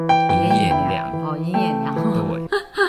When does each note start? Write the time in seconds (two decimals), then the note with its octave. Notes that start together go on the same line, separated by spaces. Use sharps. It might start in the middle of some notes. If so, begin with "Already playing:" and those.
Already playing: E3
0.09 G5
0.29 E3 G5
0.51 G5
0.71 E4 G5
1.13 E3
1.54 A3 G5
1.96 E3